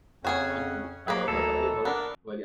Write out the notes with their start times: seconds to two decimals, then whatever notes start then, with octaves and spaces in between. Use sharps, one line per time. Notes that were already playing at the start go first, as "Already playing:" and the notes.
0.25 F2 C#3 C#4 F#4 G#4 C#5 F#5
1.08 G#2 F#3 A#3 G#4 B4 D6
1.28 D2 D#3 E3 A4 A#5
1.85 B3 D4 A#4